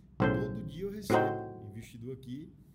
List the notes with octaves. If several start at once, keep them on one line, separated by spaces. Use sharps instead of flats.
B1 A2 C#3 A4 C5
A2 C4 D#4 F#4 C5